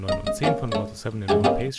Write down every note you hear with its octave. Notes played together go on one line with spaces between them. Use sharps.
D#5 A#5
D#5
E3 A#3 C#4 F4
A3 C#5
G#2 E3 G4 G#5
A#3 B3 C#4 D#4 F4 G4